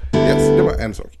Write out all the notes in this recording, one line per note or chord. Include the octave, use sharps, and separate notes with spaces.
D2 D3 G3 B3 E4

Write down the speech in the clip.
yes, det var en sak.